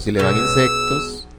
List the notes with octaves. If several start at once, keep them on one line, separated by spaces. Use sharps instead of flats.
B2 G#3 C#4 E6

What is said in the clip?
si le van insectos,